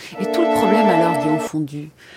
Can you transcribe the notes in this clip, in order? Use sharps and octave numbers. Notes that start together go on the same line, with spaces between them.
A#3 D4 A4 E5